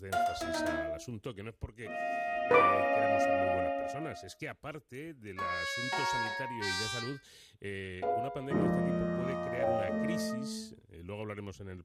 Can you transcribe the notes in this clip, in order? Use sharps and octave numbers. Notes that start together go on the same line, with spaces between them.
F5
F5
E4
D#4
E4
D#5 F5
C#4 B4 B5 D6
C#5 C#6
F#4 A#4 A#5
A#5
G4
G#4 B4 F5
F2 A#2 F3 G#3 D#5
C#5 E5 G5
A3